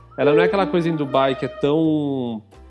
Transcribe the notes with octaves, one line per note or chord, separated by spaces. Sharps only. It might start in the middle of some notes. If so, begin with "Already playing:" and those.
A4
D4
D#5